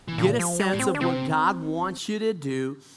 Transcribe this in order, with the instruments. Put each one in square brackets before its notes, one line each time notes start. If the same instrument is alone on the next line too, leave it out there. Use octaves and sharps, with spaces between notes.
[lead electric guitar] E3
[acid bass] A#2 [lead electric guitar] D3
[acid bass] F3
G3
[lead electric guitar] A2
[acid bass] C4
D4
[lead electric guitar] C3 [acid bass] C4